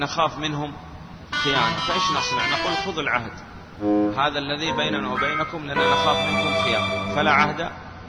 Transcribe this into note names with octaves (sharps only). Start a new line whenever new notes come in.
D4
E3
C4
F#3
B4
F4
E4
G4
G#2
A#3 A#4 C5
G#2
D#6 E6 G6 A#6 C7 C#7
G2 B4 E5 D6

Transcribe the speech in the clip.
نخاف منهم خيانة. فإيش نصنع؟ نقول خذوا العهد. هذا الذي بيننا وبينكم لأننا نخاف منكم خيانة. فلا عهد